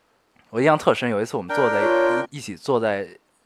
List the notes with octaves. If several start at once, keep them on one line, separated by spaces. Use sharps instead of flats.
D4 A#4 G5
F4 C#5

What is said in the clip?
我印象特深，有一次我们坐在一一起坐在